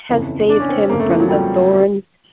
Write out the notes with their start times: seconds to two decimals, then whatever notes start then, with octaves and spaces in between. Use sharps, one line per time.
0.09 G1 F2 C#3 E3
0.49 D4
0.60 C#4
0.69 C4
0.90 G1 F2 C#3 A#3
0.99 A3
1.09 F3
1.20 F#3
1.29 G3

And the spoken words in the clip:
has saved him from the thorns